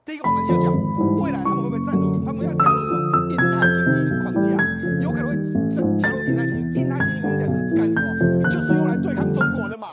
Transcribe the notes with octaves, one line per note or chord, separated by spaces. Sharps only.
F1 B5
F2 D3 F3
G#1
G#2 E3 G3
C#2
C#3 E3 G3 C#6
F#1
F#2 D3 F#3
F1
F2 D3
E6
D2 D#6
D3 F3
F2 E6
C3 F3 G#6
F2 G6
C3 D#3
B1
A2 E3 G3
F1 G#6
F2 C#3 F3
D#2
D#3 G3
A1
G#2 F3
D2 A6
C3 E3
E2
C3 F3
G#1 G#6
G2 D3 G3
B1
A2 E3
F1 G6
F2 C3 F3
D#2 F#6
D#3 F#3
F#1
F2 D3 G3
F#1 F6